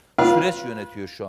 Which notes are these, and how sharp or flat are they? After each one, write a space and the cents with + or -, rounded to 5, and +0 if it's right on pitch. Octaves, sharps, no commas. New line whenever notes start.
F4 +0 B4 -30 F5 -20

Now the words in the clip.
süreç yönetiyor şu